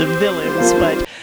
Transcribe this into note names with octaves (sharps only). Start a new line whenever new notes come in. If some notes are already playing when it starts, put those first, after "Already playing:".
Already playing: C4 G4 C5
G3 C4 F4 C5
F3 A#3
D#3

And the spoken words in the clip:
of villains, but